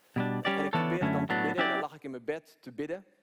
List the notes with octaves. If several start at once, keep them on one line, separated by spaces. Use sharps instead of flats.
B2 G3 D4
G3 C#4 G4 D5
E3 B3 D4 A4 C#5
F#2 D3 A3 C#4 E4
A2 F#3 B3 D4
F#3 C#4 E4 G4 D5